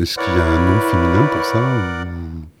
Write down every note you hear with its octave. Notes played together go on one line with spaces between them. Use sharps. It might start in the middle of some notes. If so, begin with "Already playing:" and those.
E4 A#4 B4 C#5 D5 F#5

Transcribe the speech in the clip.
Est-ce qu'il y a un nom féminin pour ça ou...